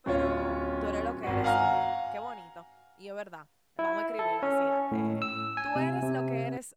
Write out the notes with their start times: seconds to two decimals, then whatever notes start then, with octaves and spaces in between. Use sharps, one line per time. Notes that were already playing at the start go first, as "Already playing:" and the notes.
0.06 D1 C#4 F4 C#5
1.23 G#1 F#4
1.44 F5 F#5 G#5 A#5 F6
3.79 E4
4.19 A4
4.43 C#4
4.92 A2
5.22 E6
5.57 G#5
5.76 C3
6.02 C3